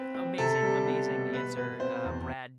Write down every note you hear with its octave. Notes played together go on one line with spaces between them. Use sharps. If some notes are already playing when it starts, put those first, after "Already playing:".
Already playing: C4 B4
C4
C3 A4
G3
B3
B2
B2 B4
B2 B4
C4 C5
E2